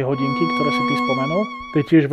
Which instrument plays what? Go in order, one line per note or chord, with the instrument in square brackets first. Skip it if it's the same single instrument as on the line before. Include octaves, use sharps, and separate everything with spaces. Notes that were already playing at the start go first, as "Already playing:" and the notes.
[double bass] B3 [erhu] C#6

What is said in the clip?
tie hodinky, ktoré si ty spomenul. To je tiež